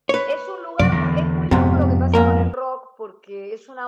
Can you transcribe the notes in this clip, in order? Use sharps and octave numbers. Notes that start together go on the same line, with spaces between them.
B4 C#5
F#2 C3 F3 D5
E2 D3
F2 G#2 C3 B3
G#2 A#3 A#4